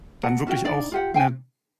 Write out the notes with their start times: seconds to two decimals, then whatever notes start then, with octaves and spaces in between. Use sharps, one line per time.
0.23 F#5 A5 A#5
0.47 C#4 F4 F#4 G5
0.64 D4 D#4 D5
0.92 F4 G4 F#5
1.14 F5 G5 G#5